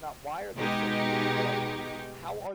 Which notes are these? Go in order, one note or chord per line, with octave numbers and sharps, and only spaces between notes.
B2 G#3 D#4 G4